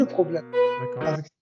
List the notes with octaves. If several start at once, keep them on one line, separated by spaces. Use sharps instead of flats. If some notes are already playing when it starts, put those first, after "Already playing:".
Already playing: B2 A#3
B4
D#3 F#3 A#3 D#4